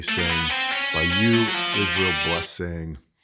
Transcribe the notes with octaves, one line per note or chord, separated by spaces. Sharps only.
A3
A#3
B3
C4
C#4
C#4
A3
F#3
F3
F3
G3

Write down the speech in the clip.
saying, By you, Israel, bless, saying,